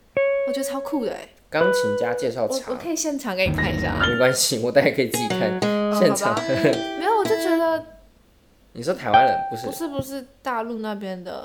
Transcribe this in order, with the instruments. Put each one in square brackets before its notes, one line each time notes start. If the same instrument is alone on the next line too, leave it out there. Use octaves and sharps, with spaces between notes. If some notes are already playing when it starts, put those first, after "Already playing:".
[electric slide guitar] C#5
B4
[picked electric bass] G1 D#2 D#3
[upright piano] A#6
F6 A6 G7
[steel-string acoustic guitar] G#4
F#3
G#3
E4
G4
E4
[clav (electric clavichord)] G5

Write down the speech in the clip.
我觉得超酷的哎。钢琴家介绍茶，我我可以现场给你看一下啊。没关系，我大家可以自己看。哦、现场没有，我就觉得。你是台湾人不是？不是不是大陆那边的。